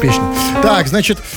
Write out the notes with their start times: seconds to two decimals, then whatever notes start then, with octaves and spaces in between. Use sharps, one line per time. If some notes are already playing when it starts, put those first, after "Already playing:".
Already playing: A#3
0.08 C4
0.36 C4
0.55 C#4